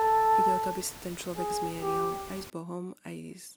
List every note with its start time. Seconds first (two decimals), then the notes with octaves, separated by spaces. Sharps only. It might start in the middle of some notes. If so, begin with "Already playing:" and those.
Already playing: A4
1.37 G#4
1.82 G4